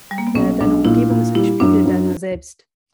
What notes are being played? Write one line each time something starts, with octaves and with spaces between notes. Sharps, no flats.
G3
A#3
B3
B1 C#4
B1 D4
A#2 E4
A#2
G3 E4
F#2 D4
F#2